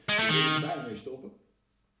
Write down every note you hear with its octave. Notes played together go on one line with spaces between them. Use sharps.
G#3
A3
D#3